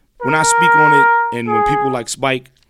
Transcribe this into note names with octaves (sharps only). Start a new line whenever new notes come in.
A#4
G#4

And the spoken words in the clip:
when I speak on it, and when people like Spike